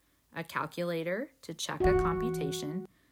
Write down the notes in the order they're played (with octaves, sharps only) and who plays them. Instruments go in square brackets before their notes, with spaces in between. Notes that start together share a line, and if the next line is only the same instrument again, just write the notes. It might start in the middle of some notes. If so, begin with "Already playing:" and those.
[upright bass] G2 E3 [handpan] F#4 F#5